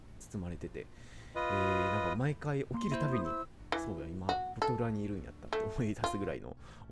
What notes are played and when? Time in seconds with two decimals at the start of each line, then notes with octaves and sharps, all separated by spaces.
1.35 F4 B4 D#5
2.74 A#3 C6
2.92 E4 C5
3.12 D#6
3.25 E6
3.72 E3
4.29 F#4
4.62 A4
5.53 A3
6.04 F4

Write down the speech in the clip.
包まれてて、えー、なんか毎回起きるたびに、そうや、今、ロトルアにいるんやったって思い出すぐらいの